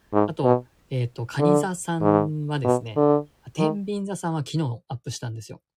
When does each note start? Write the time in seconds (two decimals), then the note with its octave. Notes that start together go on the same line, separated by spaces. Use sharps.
0.13 G#2
0.44 B2
1.39 D3
2.02 G#2
2.64 B2
2.97 D3
3.59 D#3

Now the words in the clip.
あと、えー、っと、カニ座さんはですね、天秤座さんは昨日アップしたんですよ。